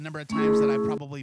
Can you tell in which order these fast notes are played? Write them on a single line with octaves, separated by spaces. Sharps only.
A3 C#4 E4 G#4